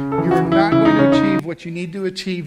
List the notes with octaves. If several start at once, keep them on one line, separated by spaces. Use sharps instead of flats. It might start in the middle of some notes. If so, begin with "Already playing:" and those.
Already playing: C#3
A4
E3
F#4
E3
E4
C#3 E4
D#4
C#3 C#4
D#4